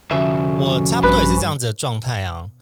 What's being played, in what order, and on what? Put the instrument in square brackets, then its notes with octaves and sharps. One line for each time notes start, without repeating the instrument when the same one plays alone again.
[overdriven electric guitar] C2 F2 [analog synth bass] D3 [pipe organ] F3 C#4 F#4 [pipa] E5
[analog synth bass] A#1 [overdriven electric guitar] G2 [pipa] B4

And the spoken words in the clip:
我差不多也是这样子的状态啊。